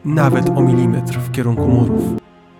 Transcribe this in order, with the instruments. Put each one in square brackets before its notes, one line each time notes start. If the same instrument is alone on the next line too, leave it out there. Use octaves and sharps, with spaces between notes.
[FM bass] C3
[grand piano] E3
F3
F3
F3
[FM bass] B2
B2
[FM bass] F2 [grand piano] D3
[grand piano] C3
[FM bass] F2 [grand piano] B2
[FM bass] E2 [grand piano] A3
[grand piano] F3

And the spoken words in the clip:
nawet o milimetr w kierunku murów.